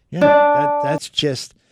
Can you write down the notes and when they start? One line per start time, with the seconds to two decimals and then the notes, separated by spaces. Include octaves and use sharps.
0.21 D4